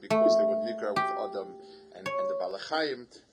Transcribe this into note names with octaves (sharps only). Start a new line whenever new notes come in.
A3
G4
C#5